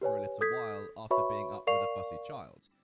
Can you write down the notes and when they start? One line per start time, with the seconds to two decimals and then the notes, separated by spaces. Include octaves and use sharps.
0.01 G4 B4 C#5 G#5
0.41 A4 D#6 G6 G#6 B6
1.11 F#4 B4 C#5 E5 B5 C#6
1.67 A#4 D5 F5 C#6 C7 F7